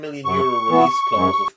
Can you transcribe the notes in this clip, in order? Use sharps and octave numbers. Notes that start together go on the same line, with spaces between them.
F#2 C#6
E3 B3
F#2